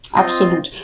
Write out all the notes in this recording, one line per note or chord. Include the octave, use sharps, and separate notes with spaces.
C4 F4 D#5